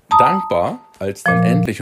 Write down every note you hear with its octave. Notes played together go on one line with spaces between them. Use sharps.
A5 A#5 D#6
A#2 F3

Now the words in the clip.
dankbar, als dann endlich